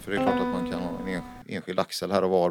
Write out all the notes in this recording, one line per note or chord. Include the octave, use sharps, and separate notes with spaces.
C4
B3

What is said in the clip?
För det är klart att man kan ha en ens- enskild axel här och var